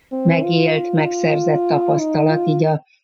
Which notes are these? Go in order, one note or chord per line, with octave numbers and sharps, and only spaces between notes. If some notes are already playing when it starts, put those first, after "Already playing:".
C4
F4
D#4
F4